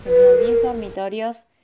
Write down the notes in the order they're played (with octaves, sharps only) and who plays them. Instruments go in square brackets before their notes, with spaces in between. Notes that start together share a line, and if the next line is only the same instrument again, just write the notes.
[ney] B4
A#4